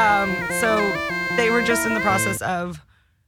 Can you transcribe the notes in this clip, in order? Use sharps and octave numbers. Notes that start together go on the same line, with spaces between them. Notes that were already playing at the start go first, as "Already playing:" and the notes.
Already playing: C5
E4
F3
A#4
F3 C5
D5
E4
D5
C5
E4 D5
F3 C5
F3
A#3
E4 A#4
E4
C5
A2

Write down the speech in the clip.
um, so they were just in the process of